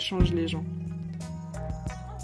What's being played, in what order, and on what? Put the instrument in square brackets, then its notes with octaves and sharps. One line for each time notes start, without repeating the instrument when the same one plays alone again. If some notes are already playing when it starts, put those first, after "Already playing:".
[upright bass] F#2 E3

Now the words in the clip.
change les gens.